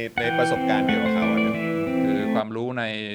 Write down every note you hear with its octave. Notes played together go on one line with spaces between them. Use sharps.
F#5
E3 G5
C4
A3 F#5
C5
E3 D5
D5
E3 E5
C4
A3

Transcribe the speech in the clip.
ในประสบการณ์เดียวกับเขาอะเนอะอืมคือความรู้ใน